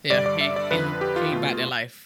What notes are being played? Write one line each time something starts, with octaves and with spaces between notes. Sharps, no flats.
G2 D3 G3 D5
D5
E5
D5
F2 D3 F3 B4
G4
F4
B2 A3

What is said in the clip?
yeah, he he don't he about that life.